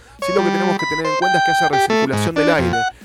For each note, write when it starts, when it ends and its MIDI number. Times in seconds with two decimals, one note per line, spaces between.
0.22 0.38 73
0.38 0.77 55
0.79 1.00 83
1.05 1.19 72
1.22 1.68 79
1.73 1.86 67
1.90 2.05 57
2.13 2.27 44
2.36 2.53 62
2.58 2.72 41
2.73 2.88 78